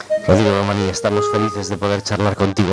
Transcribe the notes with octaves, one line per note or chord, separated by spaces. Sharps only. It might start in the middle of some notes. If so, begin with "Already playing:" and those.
D#5
C#5
C#5
C5
A#4
G#4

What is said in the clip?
Rodrigo Romaní, estamos felices de poder charlar contigo.